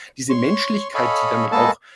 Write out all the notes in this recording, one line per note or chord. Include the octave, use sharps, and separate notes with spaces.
C#5 C6 C#6
A4 C#5 D#5 F5 G#5 B5
G#3 A#3 B3 G#4 A4 A5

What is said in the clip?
diese Menschlichkeit, die damit auch